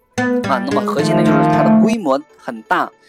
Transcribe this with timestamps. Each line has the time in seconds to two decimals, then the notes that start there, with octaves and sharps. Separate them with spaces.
0.18 B3
0.44 G3
0.71 G#3
0.99 D#3 F3 A3
1.26 A#3
1.53 A3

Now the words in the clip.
啊，那么核心的就是它的规模很大，